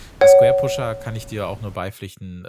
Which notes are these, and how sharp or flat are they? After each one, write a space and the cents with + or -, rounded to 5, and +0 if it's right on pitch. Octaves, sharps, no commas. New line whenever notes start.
C#5 +0 F#5 +20